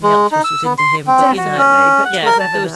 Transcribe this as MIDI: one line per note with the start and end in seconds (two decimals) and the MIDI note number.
0.03 0.27 56
0.32 0.42 63
0.44 0.63 88
0.65 0.73 59
0.78 0.96 84
1.07 1.31 60
1.37 1.57 66
1.57 2.04 61
2.05 2.17 78
2.26 2.38 70
2.40 2.63 81